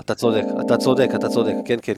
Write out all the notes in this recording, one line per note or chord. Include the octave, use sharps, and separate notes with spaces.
G#3 A#3 C4 D4